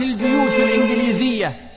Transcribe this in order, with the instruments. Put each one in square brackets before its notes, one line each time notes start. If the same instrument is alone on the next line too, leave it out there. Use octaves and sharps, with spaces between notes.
[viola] A3 C5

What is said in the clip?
الجيوش الإنجليزية